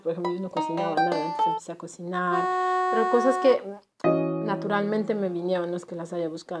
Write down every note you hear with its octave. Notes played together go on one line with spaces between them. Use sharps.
B5
D#4
G3
G5
D4
A4
F#4
E3 C#4 F#4 D#5